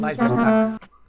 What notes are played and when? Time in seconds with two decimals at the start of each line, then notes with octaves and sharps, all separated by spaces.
0.20 A#3
0.28 B2
0.37 A#3
0.45 A3